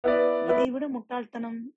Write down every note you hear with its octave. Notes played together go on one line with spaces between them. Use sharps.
B3 E4 B4 D5
B3 E4 B4